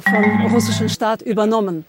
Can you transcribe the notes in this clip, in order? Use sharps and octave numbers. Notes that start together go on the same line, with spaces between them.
G3
G#3
G#2 A3
E3
G#2
E3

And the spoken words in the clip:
vom russischen Staat übernommen.